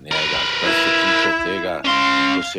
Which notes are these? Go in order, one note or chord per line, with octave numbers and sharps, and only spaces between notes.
A#4 B4
E4
C#4 F5 C6